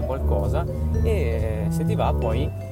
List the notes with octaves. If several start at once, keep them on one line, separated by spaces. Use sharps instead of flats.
D2
D#2
E3
D2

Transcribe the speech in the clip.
qualcosa e eh, se ti va puoi